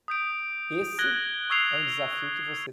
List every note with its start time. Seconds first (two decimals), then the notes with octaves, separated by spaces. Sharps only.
0.08 D#6 G6 D7
0.99 F#6 G#6 A#6 F#7 G7
1.50 C#6 D#6 E6 G#6 C7 F7